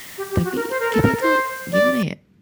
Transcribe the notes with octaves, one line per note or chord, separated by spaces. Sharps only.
G4
G4
F#4
A#4
C5
A#4
A4
A#4
C5
D5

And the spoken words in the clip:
Tapi kita tuh gimana ya